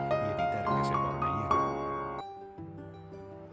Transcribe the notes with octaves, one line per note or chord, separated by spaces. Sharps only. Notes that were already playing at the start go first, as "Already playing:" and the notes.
Already playing: C#2 C#3 G#3 F5
D#5
F5
C#2 C#3 G#3 C6
C#6
D#6
C#2 C#3 G#3 C#6